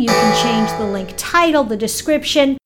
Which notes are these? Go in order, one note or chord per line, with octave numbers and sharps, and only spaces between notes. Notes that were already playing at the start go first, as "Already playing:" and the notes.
A2 E3 A3 E4 G4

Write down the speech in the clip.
You can change the link title, the description.